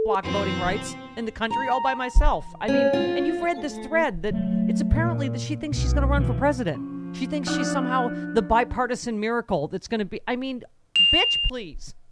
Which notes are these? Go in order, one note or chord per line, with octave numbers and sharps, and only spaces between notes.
F#2 B2 E3 C4
A#5
C#4
F4
F#3 A3
A#2
B1 B2
B2 E3 F3
F3 C#4
D4 D#4 F#5 D6
F7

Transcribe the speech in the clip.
block voting rights in the country all by myself. I mean, and you've read this mm-hmm. thread that it's apparently that she thinks she's going to run for president. She thinks she's somehow the bipartisan miracle that's going to be. I mean, bitch, please.